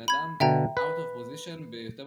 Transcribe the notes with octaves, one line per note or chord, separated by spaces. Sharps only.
B5 G#6
B2 D3 E5 G5 A#5
B4